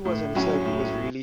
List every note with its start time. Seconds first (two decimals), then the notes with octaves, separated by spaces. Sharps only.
0.05 A2
0.35 F#3 C#4
0.65 A2